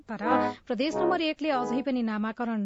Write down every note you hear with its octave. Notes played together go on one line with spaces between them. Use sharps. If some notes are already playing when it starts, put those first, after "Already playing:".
G#2 G#3 B3 D#4 B4
C#2 C#3 G#3 D#4 F#4
D#3 B3 G#4 B4